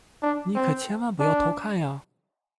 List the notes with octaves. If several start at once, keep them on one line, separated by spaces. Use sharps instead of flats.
D4
C4
D4